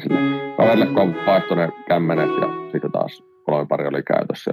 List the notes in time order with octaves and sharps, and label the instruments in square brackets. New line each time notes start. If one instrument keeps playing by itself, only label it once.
[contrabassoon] C#3 [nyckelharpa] G#4
[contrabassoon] B2 [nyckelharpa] B4
[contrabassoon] C#3
E3
[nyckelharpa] G#4
[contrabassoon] D3
[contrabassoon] E3 [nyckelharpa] F#4